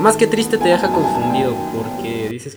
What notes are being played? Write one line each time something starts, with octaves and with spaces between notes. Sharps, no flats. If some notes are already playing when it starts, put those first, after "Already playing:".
Already playing: D#3 A5
D#3
B3
B3 G#5
A5
F#2 G#5
A5
B3 G#5
A5
G#5
F#2 G5
D#3
B3
G3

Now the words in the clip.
Más que triste te deja confundido porque dices